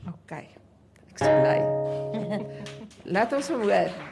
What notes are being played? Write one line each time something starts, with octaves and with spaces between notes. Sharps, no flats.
C#3 D#4